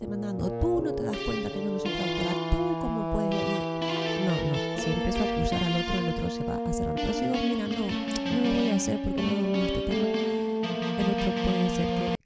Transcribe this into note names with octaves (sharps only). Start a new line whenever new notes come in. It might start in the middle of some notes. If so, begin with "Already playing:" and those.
Already playing: A#2
A#2
C#3
C#3 G4
D3
E3 F4
G4
E4
F4
G4
A4
A#4
A4
A#3 A4
G4
A#3 F4
A#3 D4
C#4
A#3 C#4
A3
A3
F3
G3
G3 A3
C#4
A3 A#3
A#3
F3 A#3
F3
F3
G3
F3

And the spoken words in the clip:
demandando, tú no te das cuenta que yo no soy traductora, tú cómo puedes... No, no, si empiezo a acusar al otro, el otro se va a cerrar. Pero si mira, no, no lo voy a hacer porque no domino este tema, el otro puede ser que,